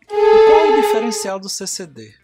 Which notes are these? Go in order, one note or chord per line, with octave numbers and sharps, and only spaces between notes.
G#4 A4